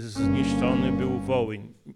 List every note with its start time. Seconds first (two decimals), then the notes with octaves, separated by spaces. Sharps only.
0.16 G1 A#3 C#4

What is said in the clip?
zniszczony był Wołyń.